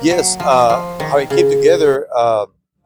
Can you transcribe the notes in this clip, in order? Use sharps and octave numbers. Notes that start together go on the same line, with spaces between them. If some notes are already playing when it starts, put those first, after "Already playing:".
Already playing: A#3
F#3
F3
F3
D#3
C#3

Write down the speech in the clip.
Yes, uh, how it came together uh,